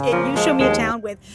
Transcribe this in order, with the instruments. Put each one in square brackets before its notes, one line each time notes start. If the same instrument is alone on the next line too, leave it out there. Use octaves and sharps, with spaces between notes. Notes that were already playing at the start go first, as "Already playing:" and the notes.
Already playing: [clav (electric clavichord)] C#3
[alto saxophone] F3 [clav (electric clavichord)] A#3
[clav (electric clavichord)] F3 [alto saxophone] G#3
[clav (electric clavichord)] D#2 [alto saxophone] G#3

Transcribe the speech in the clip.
It, you show me a town with